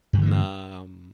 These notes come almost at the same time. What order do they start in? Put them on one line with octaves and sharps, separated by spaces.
G2 D3 E3 A#3